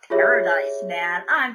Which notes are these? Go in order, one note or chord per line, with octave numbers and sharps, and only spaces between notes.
F4 G4 G#4 C#5 E5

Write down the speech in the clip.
paradise, man. I'm